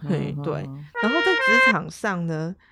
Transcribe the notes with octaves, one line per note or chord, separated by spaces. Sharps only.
A#4
C5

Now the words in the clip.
嘿，对。然后在职场上呢，